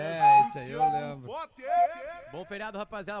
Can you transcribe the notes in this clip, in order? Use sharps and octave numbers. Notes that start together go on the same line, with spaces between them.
G#5
G5
F5